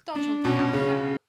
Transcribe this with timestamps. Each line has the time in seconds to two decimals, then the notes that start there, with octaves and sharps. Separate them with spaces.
0.15 D4
0.44 B2 C#4
0.59 B2
0.73 C#3 C#4